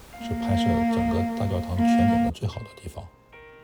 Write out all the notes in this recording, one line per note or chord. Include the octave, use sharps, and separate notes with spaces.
A#3
A#3